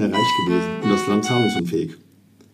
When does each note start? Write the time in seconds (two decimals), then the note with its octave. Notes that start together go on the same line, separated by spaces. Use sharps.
0.13 B5
0.49 A3
0.83 F#4
1.24 F#5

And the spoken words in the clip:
erreicht gewesen und das Land zahlungsunfähig.